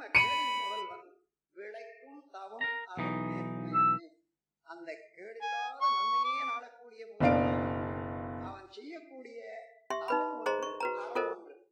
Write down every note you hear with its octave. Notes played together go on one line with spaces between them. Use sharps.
B5 C#7 D#7
A#4 A#5
B1 E3 D#4
E6
G#5
C#6
D6
F#1 B2 D4 F5 D7
G4 E5 C6
D#4 B4 B5
G#4 C5 D#5 A#5 C6
C#6
F#4 B4 A#5
F4 A4 A#4 C5 D#5